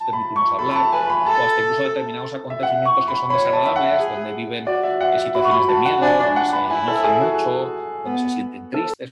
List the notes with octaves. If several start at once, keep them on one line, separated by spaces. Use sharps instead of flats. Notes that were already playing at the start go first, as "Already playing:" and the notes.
Already playing: A5
B5
C#6
A4 B5
B5
A5
B4 G#5
B5
A4 A5
E5
F#5
C#6
B5
C#5 B5
A5
E5
F#5
G#4
F#4 D5
E5
F#5
E5
F#4 B5
C#6
B5
F#4 A5
F#5
D4 G#5
F#5
B5
E4 G#5
A4
G#4
F#4
B3
A4